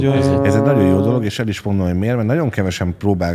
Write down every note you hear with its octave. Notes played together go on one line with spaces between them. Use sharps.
C#3